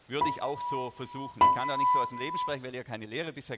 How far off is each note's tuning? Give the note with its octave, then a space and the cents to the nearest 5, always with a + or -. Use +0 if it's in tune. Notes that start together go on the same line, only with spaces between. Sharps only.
B5 -25
B5 +10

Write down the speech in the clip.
Würde ich auch so versuchen. Ich kann da nicht so aus dem Leben sprechen, weil ich ja keine Lehre bisher